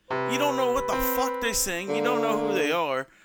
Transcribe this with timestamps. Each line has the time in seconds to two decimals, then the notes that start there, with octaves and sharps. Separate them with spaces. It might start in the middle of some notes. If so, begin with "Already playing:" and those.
0.11 C3 B4
0.92 C4
1.89 D3 A#3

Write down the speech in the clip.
You don't know what the fuck they're saying. You don't know who they are.